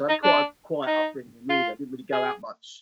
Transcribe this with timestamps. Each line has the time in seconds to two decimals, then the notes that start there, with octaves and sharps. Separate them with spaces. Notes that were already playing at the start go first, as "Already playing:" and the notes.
0.09 D#4
0.23 D4
0.87 D#4
1.49 F4
2.13 G#4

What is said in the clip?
I had quite a quiet upbringing. Really, I didn't really go out much,